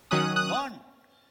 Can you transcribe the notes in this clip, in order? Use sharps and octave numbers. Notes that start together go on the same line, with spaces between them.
D#3 F#3 C#4 D#6 F#6
D#6 F#6